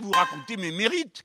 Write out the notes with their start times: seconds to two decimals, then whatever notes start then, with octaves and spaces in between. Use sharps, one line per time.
0.13 C5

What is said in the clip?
vous raconter mes mérites